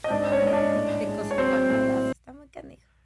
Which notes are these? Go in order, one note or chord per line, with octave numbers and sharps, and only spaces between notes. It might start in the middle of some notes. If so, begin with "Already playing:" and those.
D#5
G#2 D4 D5
C#4 C#5
G#2 D#5
D4 D5
A2
G#3
C#5
F#3 C4 C5
A2